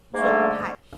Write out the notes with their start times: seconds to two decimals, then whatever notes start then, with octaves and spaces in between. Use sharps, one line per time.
0.11 A#3
0.14 G#2
0.17 A3
0.19 G3
0.22 D3